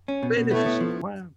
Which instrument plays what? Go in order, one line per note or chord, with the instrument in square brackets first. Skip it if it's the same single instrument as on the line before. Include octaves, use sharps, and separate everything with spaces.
[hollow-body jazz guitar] C#4
B2
B2
[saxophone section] A2 A3 [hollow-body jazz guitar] B3
[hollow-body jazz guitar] B3
F3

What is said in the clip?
Beneficent. Wow.